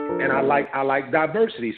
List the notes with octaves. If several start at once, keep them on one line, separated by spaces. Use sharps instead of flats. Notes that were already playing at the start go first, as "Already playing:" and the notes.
Already playing: D4 A4
F3 A#4
A#3 E5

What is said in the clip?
and I like I like diversity.